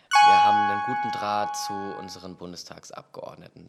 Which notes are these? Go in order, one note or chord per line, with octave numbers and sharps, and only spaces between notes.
G#5 C#6 F#6